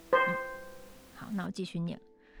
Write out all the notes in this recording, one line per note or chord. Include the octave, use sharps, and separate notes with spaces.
C5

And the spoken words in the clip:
嗯，好，那我继续念。